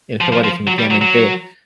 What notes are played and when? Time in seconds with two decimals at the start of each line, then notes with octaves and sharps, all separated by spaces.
0.21 F3
0.32 F3
0.44 F3
0.67 F#3
0.78 G3
0.91 F#3
1.01 F#3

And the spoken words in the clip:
El juego definitivamente